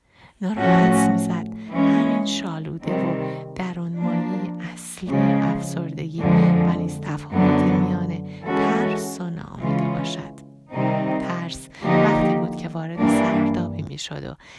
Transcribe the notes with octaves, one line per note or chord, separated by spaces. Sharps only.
A2 F3 A3 C#4 F#4
E3 G#3 C#4
C3 D#3 G3 C4
F3 A#3 D4
C#3 F3 G#3
F2 D3 F3 G#3
F#2 D3 F#3 B3
E3 G#3 C#4 F#4 A4
C#3 E3 G#3 C#4 F4
C3 D#3 G3 C4 D#4
D3 F3 A#3 D#4 G4
G2 E3 G3 A#3 D4